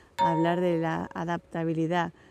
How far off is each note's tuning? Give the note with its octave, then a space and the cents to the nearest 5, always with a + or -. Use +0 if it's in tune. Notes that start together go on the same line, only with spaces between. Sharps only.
C#5 -15 A#5 +0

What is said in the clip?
hablar de la adaptabilidad,